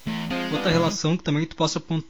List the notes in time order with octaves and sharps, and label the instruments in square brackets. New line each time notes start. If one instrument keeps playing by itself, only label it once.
[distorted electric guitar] E2 [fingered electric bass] A3
[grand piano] F3 [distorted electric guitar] G#3 G#4 [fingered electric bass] C4
[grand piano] B3 D4 F4
[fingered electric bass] B2 E3 F3